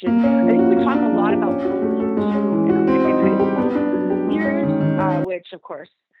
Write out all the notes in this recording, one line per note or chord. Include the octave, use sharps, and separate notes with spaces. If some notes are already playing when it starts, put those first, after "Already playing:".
A#3
C#4
F3
F#4
A#3
D4
F3
G4
C#4
F#4
A3
A4
G#3
C#4
E3
F#4
C4
D#4
G3
G4
B3
D4
F#3
G4
G#3
C#4
D#3
D#3
C#4